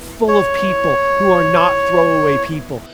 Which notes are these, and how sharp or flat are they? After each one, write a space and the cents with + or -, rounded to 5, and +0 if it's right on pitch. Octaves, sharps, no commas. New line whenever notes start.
C#5 +0